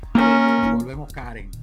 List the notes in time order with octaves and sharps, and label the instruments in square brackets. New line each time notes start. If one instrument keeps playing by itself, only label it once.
[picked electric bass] A#3 [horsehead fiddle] C#4 A#4